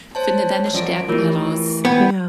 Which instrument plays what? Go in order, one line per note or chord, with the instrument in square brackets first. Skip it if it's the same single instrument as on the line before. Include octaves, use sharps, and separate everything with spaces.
[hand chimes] C5 C#5 A5
[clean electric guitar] F#2 F3 [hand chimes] D5 D7
[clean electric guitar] E3 [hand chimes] A3 E4 G4 [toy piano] F4 A#4 C#5
[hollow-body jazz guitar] B3 [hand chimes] G5 G6 G#6